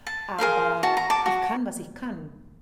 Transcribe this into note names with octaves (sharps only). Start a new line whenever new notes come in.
A5
G#4 A#4 C5 F5
F#4 A5
A#5
A5 D6
F#4